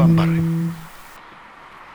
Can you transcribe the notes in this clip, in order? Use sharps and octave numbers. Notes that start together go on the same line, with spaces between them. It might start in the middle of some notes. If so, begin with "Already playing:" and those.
Already playing: E3